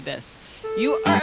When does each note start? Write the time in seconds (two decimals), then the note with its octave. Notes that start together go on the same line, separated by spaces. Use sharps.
0.64 A4
1.06 G2 G#3